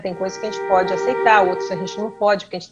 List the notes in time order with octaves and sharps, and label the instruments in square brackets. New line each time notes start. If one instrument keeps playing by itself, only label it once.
[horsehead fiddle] G4 A#4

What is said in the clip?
Tem coisas que a gente pode aceitar, outros a gente não pode, porque a gente